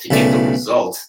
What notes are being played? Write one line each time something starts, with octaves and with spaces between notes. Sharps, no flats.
B1 C#3 A3 D5